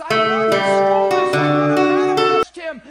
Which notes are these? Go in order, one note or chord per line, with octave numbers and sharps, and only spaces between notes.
A3
G3
F#4
D3
F#4
A4